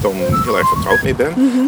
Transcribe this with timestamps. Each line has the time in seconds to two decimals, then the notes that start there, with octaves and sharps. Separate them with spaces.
0.19 C5
0.32 E6
0.46 C#6
0.61 C6
0.75 C#6
0.89 G#6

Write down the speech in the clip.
dan heel erg vertrouwd mee ben, Mhm.